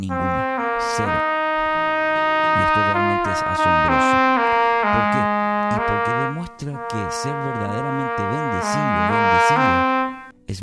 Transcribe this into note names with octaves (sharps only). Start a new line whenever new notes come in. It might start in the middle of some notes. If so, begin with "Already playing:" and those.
C4
A#3
D#4
F4
D#4
D#4
C4
A#3
G#3
A#3
A#3
A#3
G#3
A#3
C4